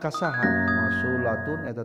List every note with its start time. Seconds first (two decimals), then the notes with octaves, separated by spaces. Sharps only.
0.14 D#6
0.25 F#6
0.34 G#6
0.43 F#2 F#3 A#3 F#6 A#6
0.68 D#6 G#6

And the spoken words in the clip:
kasaha. Masulatun eta